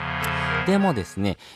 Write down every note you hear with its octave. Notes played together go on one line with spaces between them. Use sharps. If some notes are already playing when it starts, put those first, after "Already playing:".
Already playing: E2 C#3 F3
A4
A#4
C#5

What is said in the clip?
でもですね、